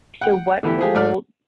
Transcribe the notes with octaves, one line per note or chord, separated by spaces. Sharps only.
F#5 G5
D3 E3 B3 E4 G4
G#3 A3 G4 G#4
G#2 A3 D5 F6